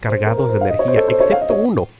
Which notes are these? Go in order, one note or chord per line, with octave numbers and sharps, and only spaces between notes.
C5
A#4
A#4
C5
F5
D#5
C#5
C5
A4
C5
C#5
F5
D#5
C#5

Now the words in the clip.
cargados de energía, excepto uno